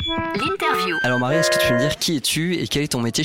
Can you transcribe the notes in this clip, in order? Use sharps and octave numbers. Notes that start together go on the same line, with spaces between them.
E4
E6
F#4 A4 D#6
G6
F4 B4 C#5 D#5